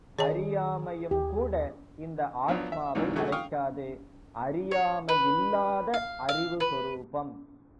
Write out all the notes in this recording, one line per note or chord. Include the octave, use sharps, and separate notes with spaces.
D#3 G#4 C#5 D#5 A5
D#2 G4
F3 F#3 B3 D4 F4
E5
D#2 G#2 C3 E3 F#3 D4
D3 F#3 A3 F#4 G#4
F5 G5 C#6 D#6 F6
C#5
B4
F5
F5
B4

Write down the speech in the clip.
அறியாமையும் கூட இந்த ஆத்மாவை மறைக்காது. அறியாமை இல்லாத அறிவு சொரூபம்.